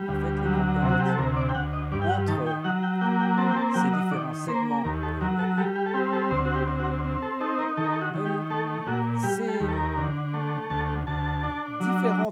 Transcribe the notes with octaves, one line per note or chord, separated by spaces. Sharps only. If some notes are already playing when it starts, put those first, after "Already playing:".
Already playing: G3
D2
F#3
C3
F#4
G4
A4
D2 A#4
D5
G5
D2 F#5
D#5
G2 D5
G5
F#5
D#3 A5
G5
F#3 F#5
G5
A#3 G5
G5
C4 A5
G5
A5
F#3 G5
D#5
D#3 D5
A#3 C5
D#2 A#4
A4
F#3 A#4
A4
G3 A4
G4
A4
C4 G4
A4
D2 C5
F#4
G4
C4
F#4
C4
A4
D#4 A4
A#4
D#3 A4
A#4
A4
F#4
D#3
G4
A3 A4
A#2 F#4
G3 G4
A4
D#2
A4
A#4
D3
A3
D2 A5
D2 A5
D4
F#3